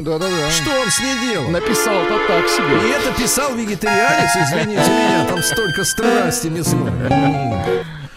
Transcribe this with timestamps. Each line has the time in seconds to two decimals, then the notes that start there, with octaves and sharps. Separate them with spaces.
0.21 G#5 C#6 F6 G#6 A#6 B6
1.60 D4 F4 G#4 A4 B4
3.86 F5 G#5 A#5
4.77 B3 E4 A4
5.37 G6
6.03 A#3 B3
6.65 B2 D3 F3
6.89 B2
7.11 C#4 C#5 F#5 G5
7.34 F5
7.51 F#2 C#5
7.65 F#4 A#4 C5 F#5